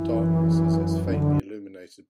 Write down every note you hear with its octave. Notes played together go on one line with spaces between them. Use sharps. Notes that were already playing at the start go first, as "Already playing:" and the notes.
Already playing: F#2 E3
D3